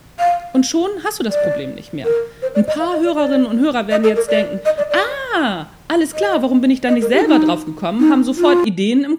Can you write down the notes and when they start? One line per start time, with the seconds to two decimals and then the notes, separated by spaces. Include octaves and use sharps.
0.19 F5
1.31 D5
2.05 A#4
2.42 C5
2.55 D5
2.67 D#5
2.79 F5
2.92 D#5
3.05 D5
3.17 D5
3.91 D#5
4.04 A4
4.16 A#4
4.28 D5
4.65 D#5
4.78 D5
4.90 D5
6.14 D#5
6.88 D#5
7.01 A#4
7.14 G4
7.21 D4
7.26 D#4
8.00 D#4
8.37 F4